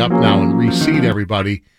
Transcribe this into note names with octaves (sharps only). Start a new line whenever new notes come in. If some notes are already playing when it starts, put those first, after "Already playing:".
Already playing: F3
F#3 A#3 C#4 G#4
F3
D#3
F3